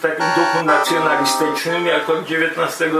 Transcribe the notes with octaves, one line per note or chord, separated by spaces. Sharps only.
C#5 G5 A5 A#5 F6 F#6
G4 A4 D#5 G5 B5
C4 D#4 G4
A4